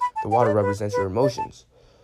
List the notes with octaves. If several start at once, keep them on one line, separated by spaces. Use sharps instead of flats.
B5
A5
G5
B4
D5
B4
B4
D5
A5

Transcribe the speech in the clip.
the water represents your emotions.